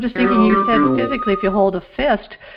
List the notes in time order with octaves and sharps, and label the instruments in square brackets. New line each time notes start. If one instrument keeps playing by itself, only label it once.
[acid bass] F#3
[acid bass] G3 [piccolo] D#6
[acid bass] F#3 [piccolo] D6
[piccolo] C6
[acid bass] G3 [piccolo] D6
[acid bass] D3
[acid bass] C3 [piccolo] D#6
[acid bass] A#2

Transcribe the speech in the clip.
just thinking you said physically if you hold a fist,